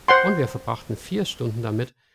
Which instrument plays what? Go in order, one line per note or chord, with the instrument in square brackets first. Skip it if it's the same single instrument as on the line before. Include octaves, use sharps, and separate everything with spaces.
[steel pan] C5 F#5 C6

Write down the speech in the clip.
und wir verbrachten vier Stunden damit,